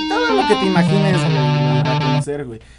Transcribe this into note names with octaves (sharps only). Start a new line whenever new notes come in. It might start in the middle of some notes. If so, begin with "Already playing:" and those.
Already playing: D#4
C4
D4
C4
D#4
F3
D#3
D3
D#3
D3
D3
D3